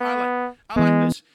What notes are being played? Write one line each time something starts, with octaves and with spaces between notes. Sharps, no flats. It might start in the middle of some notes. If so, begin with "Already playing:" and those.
Already playing: B3
E3 G#3 B3